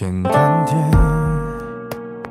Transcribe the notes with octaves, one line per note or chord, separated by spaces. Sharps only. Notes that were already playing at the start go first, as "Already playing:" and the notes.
A3 C4 D4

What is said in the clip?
简单点，